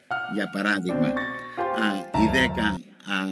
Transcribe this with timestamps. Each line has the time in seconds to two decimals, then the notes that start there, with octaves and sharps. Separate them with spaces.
0.11 F#5 F6
0.89 B2 C4 D4
1.16 C#6 A6 A#6
1.57 F4 G4 C5 G#5 C6
2.14 D1 F#2 D#3 E5 A5 A#5